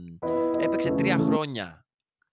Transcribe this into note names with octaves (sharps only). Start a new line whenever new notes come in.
B3 E4 B4 D#5
B3 E4 B4 D#5
C#3 E3 A3
C#3 E3 A3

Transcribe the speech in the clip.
έπαιξε τρία χρόνια